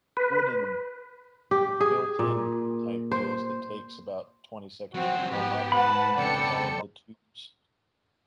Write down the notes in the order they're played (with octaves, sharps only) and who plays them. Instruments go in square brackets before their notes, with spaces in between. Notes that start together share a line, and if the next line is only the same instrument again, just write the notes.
[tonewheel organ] B4
[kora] G4
G#4
A#2
C5
[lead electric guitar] F3 F#3 [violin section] C4 [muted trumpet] F#4
[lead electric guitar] G#2 [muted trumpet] B3 [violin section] G4
[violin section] B4 A5 [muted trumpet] F#5 [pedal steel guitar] B5
[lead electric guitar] F2 C#3 [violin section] A4 G5 C#7 [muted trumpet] D5